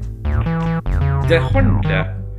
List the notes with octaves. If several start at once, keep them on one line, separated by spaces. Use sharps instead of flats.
D2
E3
E3
F#1
C#3
C3
D#1
D#3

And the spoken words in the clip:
Det handler